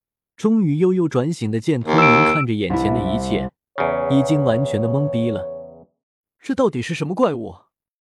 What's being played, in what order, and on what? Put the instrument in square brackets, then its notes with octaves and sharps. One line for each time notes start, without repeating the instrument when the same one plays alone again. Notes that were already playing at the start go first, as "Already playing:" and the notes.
[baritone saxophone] D#2
[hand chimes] E6 D7
[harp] C2 E4
[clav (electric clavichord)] E2 C#3 [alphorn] C#5